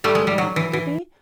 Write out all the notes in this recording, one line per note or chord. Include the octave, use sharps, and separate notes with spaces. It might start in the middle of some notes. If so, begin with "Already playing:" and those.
G3 A3
G#3
G3
F#3
E3
E3